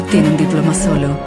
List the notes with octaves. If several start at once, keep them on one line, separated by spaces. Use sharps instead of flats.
G#3
G3
F#3
G#3
G3
F#3
G3